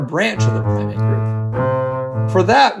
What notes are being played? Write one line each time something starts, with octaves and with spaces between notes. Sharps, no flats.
A2
G#2
A2
C3
A2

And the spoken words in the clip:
branch of the primate group? For that,